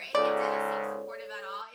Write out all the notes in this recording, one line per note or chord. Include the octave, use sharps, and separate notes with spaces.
C#2 G#2 A4 C#5 D5